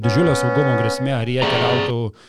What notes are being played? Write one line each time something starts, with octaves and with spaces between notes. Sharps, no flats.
B3 C#4
C3 A3 G#4 D5 A#5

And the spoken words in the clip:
didžiulė saugumo grėsmė, ar jie keliautų